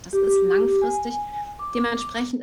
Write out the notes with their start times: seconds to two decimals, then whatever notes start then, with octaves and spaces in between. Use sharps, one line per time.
0.13 G4
0.82 G#5
1.59 D6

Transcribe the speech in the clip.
Das ist langfristig. Dementsprechend